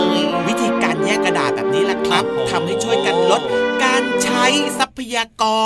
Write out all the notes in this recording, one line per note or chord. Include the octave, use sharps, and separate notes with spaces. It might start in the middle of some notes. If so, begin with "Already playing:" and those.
Already playing: F#3 A3 D4
F3 A#3 C#4 F4
F3 A3 D4 G4
G4
D#3 G3 A#3 D4 G4
G3 C4 A#4
G3 C4 A#4
G3 A#3 D4 B4
D#3 G3 B3 D4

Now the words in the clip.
ยวิธีการแยกกระดาษแบบนี้แหละครับโอ้โหทำให้ช่วยกันลดการใช้ทรัพยาก